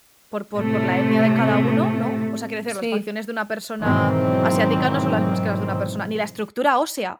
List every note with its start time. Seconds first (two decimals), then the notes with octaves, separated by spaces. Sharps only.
0.56 A2 C3 A3
3.81 G#2 B2 D#3 E3 F#3 C4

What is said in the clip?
por, por, por la etnia de cada uno, ¿no? O sea, quiero decir, Sí. las facciones de una persona asiática no son las mismas que las de una persona, ni la estructura ósea.